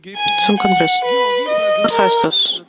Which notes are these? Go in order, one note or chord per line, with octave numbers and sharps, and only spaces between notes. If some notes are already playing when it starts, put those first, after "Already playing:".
G#5
F#5
B4
D#5
A#4